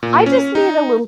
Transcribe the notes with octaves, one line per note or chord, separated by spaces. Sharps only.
A#2
C#4
D#4